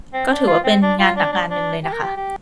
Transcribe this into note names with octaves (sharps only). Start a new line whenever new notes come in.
C4
D4
F4
C4
D4
F4
D4
D4
D4
G4
A#4
G4
G4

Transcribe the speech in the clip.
ก็ถือว่าเป็นงานหนักงานหนึ่งเลยนะคะ